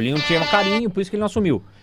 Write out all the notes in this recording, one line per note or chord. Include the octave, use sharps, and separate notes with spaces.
D4
D4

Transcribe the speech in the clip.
Ele não tinha carinho, por isso que ele não assumiu.